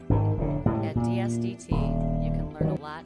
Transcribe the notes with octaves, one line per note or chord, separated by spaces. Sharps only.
G#1 G#2 D3 D#3
F1 A2 D3
A2 C3 G#3
A#2
D#1
D#3 F#3